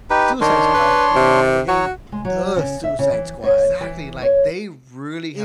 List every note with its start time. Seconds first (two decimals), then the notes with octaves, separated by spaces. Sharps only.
0.10 D#4 G4 B4
0.41 D#3 D4 C#5 C6
0.74 B4
1.16 C3
1.68 F#3 F#4 C#5
2.12 G#3
2.25 F#3
2.56 C#3
2.84 E5
2.99 C#3
3.12 E3
3.44 C#5
3.81 E3
4.22 C#5